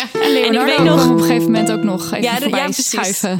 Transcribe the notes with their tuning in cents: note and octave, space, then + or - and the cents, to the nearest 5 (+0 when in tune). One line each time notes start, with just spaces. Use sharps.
A4 +20
E3 +15
F5 +5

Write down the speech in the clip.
En En Leonardo ik weet nog- kwam op een gegeven moment ook nog even Ja, voorbij schuiven.